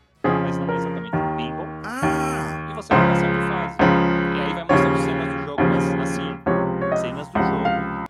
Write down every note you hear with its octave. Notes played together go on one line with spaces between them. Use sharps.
F2 C#3 F3 G#4
A#4
D#2 D#3
D#2 D#3
C#2 C#3 F3 C5
C#2 C#3 F3
D#2 C#3 F3 C#5
D#2 C#3 F3
C#2 C3 F3 C#5
C#5
D#5
C#2 C3 F3 F#5
F5